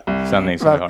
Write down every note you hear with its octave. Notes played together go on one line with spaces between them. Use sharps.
C2